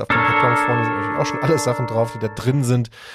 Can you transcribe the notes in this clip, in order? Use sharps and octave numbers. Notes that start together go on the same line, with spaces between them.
D4 A4 A#4 C#5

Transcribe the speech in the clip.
Auf dem Karton vorne sind natürlich auch schon alle Sachen drauf, die da drin sind